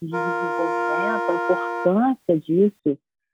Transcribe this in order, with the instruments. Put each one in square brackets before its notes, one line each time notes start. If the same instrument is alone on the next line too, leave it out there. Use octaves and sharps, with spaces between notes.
[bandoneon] F4 A#4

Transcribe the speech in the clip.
de desenvolvimento, a importância disso